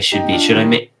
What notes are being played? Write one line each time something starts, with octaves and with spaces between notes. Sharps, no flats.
D#4 G4
D4 F4
D#3 G3